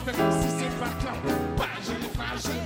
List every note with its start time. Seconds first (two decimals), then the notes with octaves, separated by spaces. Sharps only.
0.17 E3 G#3 C#4 E4 G4
1.24 C#3 G#3 B3 D#4 G4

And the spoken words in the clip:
Fait que si c'est pas je l'ai fâché.